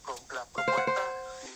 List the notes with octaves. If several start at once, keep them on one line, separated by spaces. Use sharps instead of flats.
F5
C5
F#5
C5